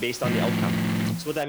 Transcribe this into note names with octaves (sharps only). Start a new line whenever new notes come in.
A2 F3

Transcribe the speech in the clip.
based on the outcome. So what that